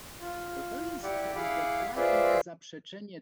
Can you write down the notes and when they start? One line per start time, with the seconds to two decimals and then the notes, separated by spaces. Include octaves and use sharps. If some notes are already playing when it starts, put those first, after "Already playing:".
0.21 F4
1.03 E4 G4 D5 F#5
1.36 E4 G#4 F5 F#5 B5 D6
1.96 F4 G#4 B4 C5 D5 E5